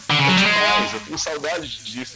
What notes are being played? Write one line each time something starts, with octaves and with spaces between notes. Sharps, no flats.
D3
C#3
F#3
G3
G#3